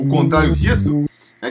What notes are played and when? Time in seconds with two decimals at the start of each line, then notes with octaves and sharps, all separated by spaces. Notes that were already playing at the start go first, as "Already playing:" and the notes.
Already playing: C#3
0.12 E3
0.36 D2
0.61 G2
0.86 D3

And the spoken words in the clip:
o contrário disso, é